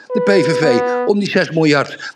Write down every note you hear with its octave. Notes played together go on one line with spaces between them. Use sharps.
B4
B3